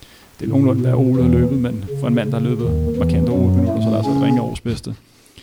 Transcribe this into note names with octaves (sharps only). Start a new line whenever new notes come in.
A2
B2
E2 E3
C#3
C#3
D#2 D#3
E2 E3
F#2 F#3
A2 A3
C#3 C#4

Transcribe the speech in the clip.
Det er nogenlunde, hvad Ole har løbet, men for en mand, der har løbet markant over 8 minutter, så er der altså et ringe årsbedste.